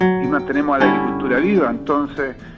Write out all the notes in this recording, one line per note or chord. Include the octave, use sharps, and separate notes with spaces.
F#3
D3 G3 C#4 E4